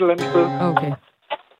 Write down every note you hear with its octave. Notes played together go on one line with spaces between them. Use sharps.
C#3 C4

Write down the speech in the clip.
eller andet sted. Okay.